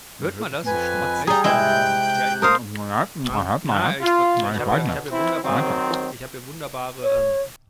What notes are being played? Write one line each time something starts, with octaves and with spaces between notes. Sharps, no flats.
F2 B4 G#5
G3 G#4 A#5
C3 G#3 E4 G5 F#6 G6
A#4 C5 F5 D#6
F4
B2
E3 C4 E4
D#3 F#3 C4
C#5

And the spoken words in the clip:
Hört man dich das? Nämlich schmatzen. Echt? Ja. Ja, ja. Ja, ich, Man man man ja, hat. ich, ich, ich, Ja, habe ja, hab ja wunderbare, guck, ich habe ja wunderbare ähm,